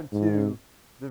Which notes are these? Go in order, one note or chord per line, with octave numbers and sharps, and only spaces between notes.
G#2